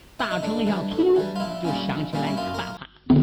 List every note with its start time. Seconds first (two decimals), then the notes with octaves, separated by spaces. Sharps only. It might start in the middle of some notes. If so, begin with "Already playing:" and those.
0.19 E4
0.31 D#4
0.43 A2 D4
0.67 E3 G3
0.91 A2
1.16 E3 G3
1.36 F4
1.40 A#1 E4
1.65 A#2 G3 A#3 C#4
1.90 A#1
2.13 A#2 G3 A#3 C#4
2.27 E4
2.37 F#2 F4
2.54 A#4